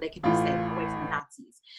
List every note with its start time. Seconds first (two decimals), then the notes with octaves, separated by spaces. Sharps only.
0.23 A1 A2 E3 F4